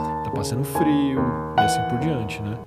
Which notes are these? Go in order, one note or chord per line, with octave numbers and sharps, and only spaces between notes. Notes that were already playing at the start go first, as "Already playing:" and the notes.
Already playing: D#2 A5
C#3
D#2 G#5
D#2
E3 F#5
D#2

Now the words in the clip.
tá passando frio e assim por diante, né?